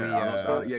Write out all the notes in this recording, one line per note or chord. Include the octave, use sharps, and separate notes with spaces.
F5
E5
D5
D3 E5